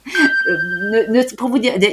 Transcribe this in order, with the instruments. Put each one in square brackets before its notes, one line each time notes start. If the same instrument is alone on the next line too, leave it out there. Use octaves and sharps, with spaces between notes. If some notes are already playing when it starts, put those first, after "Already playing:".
[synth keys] G6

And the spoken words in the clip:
Euh, pour vous dire,